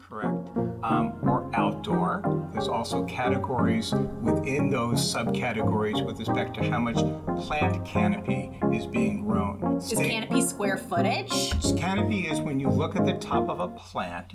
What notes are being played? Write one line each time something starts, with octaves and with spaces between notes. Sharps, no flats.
C3 F3 A#3 C#4
A#2 F3 A#3
C3 D#3 A#3 F4
C#3 G3 C4 F4
D#3 G#3 C#4 F4
F3 G#3 D#4 G4
D#3 G3 C4 F4
C#3 G#3 C#4 G4
A#2 F3 A#3 C#4
G2 G3 C#4 G4
G2 F3 G#3 C#4 F4
C#3 G#3 C4 G4
F2 D#3 G#3 D#4 G4
A#2 G3 C#4
C#3 F3 G#3
C#3 G3 A#3
G#2 F3 A#3 C#4
C#3 G3 A#3 C#4
A#2 G3 C4 D#4 G4
G2 D#3 G#3 C4
F2 D#3 G3 A#3 D#4
F3 G#3 C4 F4
G2 F3 C4 D#4 G4
G2 F3 G#3 C4 F4
C3 G3 C4
C#3 F3 G#3 C#4 F4
D#3 G3 C4
F2 C#3 G3
F3 A#3 C#4
C#3 F3 G#3 D#4
F3 A#3 C#4 F4
C#3 G#3 C4
A#2 G3 C4 G4
C3 G3 C#4 F4
G2 F3 G#3 C#4
G2 F3 A#3 D#4
D#3 A#3 D#4
G2 D#3 G#3 C4
G#2 D#3 G#3 C#4 F4
F2 D#3 A#3 F4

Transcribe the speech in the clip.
correct, um, or outdoor. There's also categories within those subcategories with respect to how much plant canopy is being grown. Is State- canopy square footage? Canopy is when you look at the top of a plant,